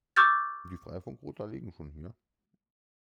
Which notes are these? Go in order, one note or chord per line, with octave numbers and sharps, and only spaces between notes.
C#6 D6 E6 F6 G6 A6